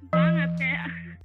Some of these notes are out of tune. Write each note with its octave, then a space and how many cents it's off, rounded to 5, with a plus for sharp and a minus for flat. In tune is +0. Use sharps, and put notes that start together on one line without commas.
E3 +45